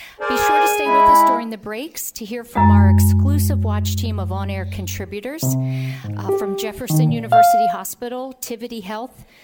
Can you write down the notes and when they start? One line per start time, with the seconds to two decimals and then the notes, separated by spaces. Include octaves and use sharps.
0.20 G#4 A#4 C5 D5 G#5
0.85 G#3 E4 B5
2.55 F#2 G#3
5.43 C3
6.04 G#2
6.29 G4
6.90 D#3
7.09 A#2
7.32 F5